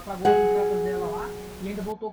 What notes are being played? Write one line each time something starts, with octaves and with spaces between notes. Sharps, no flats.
F#3 G#4 F#5